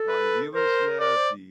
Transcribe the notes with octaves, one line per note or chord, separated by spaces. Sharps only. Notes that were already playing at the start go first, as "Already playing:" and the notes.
Already playing: A4
B4
A#4 C5
A#4 D5
C5